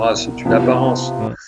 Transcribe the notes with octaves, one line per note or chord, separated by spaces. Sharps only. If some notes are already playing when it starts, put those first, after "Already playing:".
Already playing: C2 B2
C3 F3 B3 E4